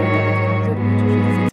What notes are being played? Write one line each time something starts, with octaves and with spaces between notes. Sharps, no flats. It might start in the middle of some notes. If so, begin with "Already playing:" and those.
Already playing: G#2 D#3 F#3 C#5
G#2 F#3 B3 G#4